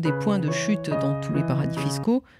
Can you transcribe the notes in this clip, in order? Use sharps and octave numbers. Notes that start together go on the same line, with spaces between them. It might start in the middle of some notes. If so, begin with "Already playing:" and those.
C#3 B4
E3 C#5
C#3 D#5
E3
C#3